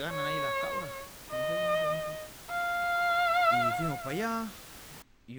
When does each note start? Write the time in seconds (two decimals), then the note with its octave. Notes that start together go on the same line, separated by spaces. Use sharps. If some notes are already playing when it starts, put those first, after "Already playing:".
0.11 C#5
1.31 D#5
2.50 F5